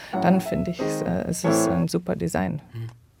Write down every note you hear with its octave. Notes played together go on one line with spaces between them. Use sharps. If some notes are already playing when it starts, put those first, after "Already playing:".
A2 F#3 C#4 E4 F#5
E5
D#3 G#3 C4 D#5
A2 E3 A3 C4 E4 C#5